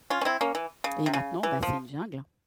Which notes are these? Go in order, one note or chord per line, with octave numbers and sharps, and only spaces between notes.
C#4 F4
C#4
C4 E4
A#3 C#4
E3
C#3
C3
C#3
E3
F3